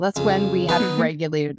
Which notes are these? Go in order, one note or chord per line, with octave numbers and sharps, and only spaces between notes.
F2 C#3
F#3 B3 D#4 B4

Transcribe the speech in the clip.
That's when we have Mhm. regulated